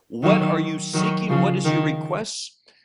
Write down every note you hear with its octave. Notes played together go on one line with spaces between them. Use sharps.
D#3 F#3
D#3 F#3
C#3 F3
D#3